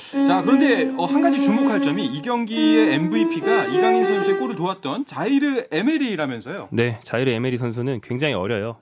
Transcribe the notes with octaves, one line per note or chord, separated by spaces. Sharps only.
C#4
C#4
C4
C#4
D#4
E4
G4
F#4
G4